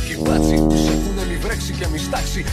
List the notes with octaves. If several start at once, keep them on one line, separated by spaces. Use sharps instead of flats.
D#2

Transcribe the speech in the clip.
Και οι μπάτσι τους έχουν μη βρέξει και μη στάξει.